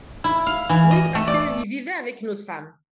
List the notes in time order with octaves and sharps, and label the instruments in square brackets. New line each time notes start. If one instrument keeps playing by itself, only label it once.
[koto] E4
F5
E3
D#5
A3
D5